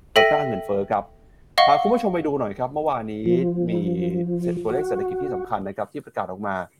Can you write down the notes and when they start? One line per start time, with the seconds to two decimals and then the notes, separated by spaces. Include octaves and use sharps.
0.16 A4 E5 G5 A#6 B6 D#7
1.58 D#5 F5 F#5 C#6 G7
3.26 F3
4.69 F#4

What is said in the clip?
ตะกร้าเงินเฟ้อครับพาคุณผู้ชมไปดูหน่อยครับเมื่อวานนี้มีตัวเลขเศรษฐกิจที่สำคัญนะครับที่ประกาศออกมา